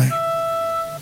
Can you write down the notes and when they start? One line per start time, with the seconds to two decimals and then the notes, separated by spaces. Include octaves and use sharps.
0.11 E5